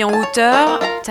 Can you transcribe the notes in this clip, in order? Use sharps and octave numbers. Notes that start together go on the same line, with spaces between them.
G#5 A5
C#5
C4 C#4 D#4 A#4
A#3 C4
F4 A#4 E5 A#5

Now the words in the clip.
es en hauteur, tu